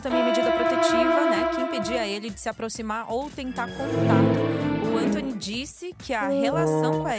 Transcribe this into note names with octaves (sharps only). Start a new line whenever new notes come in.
E4 F4
F#2 G#6
A2 D#3 E3 A3 C4 E4
D4
F2 G#3 A#3 C#4 E4
C#4
D#3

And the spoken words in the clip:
também medida protetiva, né, que impedia ele de se aproximar ou tentar contato. O Anthony disse que a relação com a